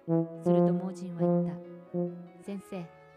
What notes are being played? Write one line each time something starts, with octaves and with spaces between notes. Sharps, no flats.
E3
F3
F3
F3